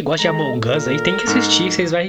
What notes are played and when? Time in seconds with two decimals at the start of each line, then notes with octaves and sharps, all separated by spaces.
0.20 G#3 A4 A#5
0.71 A#2 A#4
1.27 G#2 A#3 D#4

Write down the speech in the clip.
gosta de Among Us aí, tem que assistir. Vocês, vai,